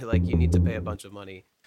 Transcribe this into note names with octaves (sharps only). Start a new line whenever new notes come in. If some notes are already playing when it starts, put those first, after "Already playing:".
F2
E2
F2